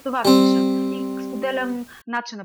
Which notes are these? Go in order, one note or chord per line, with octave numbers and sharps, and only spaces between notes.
G3 C4